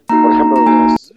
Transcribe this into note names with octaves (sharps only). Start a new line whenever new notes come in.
A#3 D#4 F#4 A#5
A#5
A#3 D#4 F#4 G#5